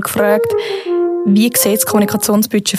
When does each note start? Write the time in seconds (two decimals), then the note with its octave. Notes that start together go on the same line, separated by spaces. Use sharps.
0.16 A#4
0.27 A#4
0.38 A#4
0.50 G#4
0.68 G4
0.85 F4
1.54 C5
1.89 G#4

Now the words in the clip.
gefragt, wie sieht das Kommunikationsbudget